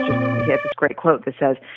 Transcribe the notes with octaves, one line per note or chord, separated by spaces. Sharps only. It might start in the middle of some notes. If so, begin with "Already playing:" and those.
Already playing: C4 D5
A#2